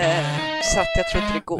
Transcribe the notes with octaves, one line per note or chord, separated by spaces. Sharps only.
D3
D#4
E5
G#3